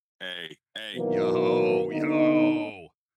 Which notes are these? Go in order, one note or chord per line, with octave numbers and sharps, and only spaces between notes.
B2 D#3 E3 F#3 A#3
D3 B3 D#4